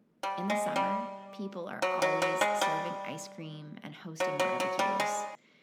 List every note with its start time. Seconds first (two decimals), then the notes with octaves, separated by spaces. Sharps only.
0.23 G3
0.50 G#3
0.76 G3
1.82 F#3
2.02 F#3
2.22 F#3
2.41 G#3
2.61 G3
4.20 F#3
4.40 F#3
4.60 F#3
4.79 G3
5.00 G#3